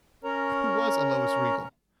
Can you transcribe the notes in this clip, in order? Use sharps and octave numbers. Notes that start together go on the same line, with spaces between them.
C#4 A#4 C#5 A#5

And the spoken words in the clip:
Who was Alois Riegl?